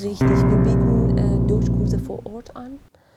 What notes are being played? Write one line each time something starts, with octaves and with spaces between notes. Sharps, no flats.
A#1 C3